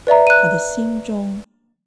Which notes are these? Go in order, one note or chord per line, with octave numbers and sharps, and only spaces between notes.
B4 D5 E5 A#5
F#6 D#7